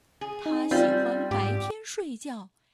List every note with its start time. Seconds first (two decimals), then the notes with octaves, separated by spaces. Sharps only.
0.21 G#4
0.46 D#4
0.71 G3 C4 F4
1.31 G#2 G4